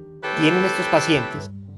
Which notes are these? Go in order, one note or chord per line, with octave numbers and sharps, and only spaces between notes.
C4 E4 G4 A4 B4 C#5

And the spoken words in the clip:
tienen estos pacientes